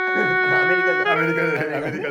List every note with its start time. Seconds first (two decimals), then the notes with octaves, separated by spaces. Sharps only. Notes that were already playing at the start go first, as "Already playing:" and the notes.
Already playing: F#4
1.05 G#4
1.16 A#4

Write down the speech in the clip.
な。アメリカじゃん。アメリカだねアメリカ。